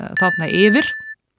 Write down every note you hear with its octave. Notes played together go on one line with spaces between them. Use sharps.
A6